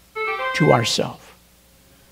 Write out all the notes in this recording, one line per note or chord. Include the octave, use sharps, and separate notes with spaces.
A4
G4
C5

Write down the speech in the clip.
to ourselves.